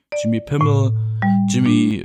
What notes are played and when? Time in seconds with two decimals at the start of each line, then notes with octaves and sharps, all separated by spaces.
0.12 D5
0.61 A2
1.22 G3
1.66 D4